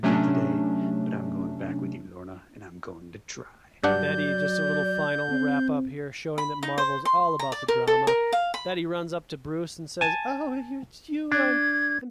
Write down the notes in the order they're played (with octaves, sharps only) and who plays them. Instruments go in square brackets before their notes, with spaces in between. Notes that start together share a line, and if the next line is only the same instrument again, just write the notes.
[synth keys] C3 F#3 A3 C#4 D4
[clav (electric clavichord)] G2 D4 F#5 [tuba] F#3 [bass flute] D5 [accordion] G6
[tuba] C4
[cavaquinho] B5
D#4
C5
C6
A#5
D5
A#4
A4
A#4
F5
B5
[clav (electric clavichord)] G#5 A5
[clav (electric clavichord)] D4 [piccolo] G#6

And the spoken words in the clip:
did today, but I'm going back with you, Lorna, and I'm going to try. Betty, just a little final wrap up here, showing that Marvel's all about the drama. Betty runs up to Bruce and says, "Oh, it's you! I'm I'm